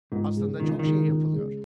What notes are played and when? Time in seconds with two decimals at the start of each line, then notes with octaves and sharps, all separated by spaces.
0.12 C#2 G#2
0.37 C#3 G#3
0.60 C#2 D#3
0.69 C#3
0.79 D#3
0.85 C#3 G#3
1.08 C#2
1.33 C#3 G#3